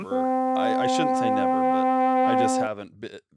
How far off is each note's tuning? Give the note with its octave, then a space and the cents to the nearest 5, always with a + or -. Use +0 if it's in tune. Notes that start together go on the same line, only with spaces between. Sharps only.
C4 -20